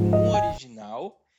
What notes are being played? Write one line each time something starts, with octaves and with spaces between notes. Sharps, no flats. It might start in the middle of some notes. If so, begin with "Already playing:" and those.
Already playing: G#2 F3
D#5
G#5